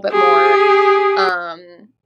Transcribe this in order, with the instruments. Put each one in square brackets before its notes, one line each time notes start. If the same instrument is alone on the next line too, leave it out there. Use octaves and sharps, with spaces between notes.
[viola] G4 G#4